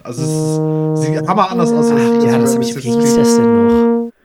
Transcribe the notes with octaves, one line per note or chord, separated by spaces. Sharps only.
D#3
A#3
A#3